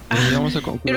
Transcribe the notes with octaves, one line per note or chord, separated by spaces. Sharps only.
B2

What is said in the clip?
vamos a concluir.